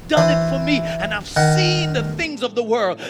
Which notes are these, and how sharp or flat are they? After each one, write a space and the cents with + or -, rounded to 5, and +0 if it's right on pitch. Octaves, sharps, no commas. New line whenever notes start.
E3 +0 C5 +0
D#3 +0 F#5 +15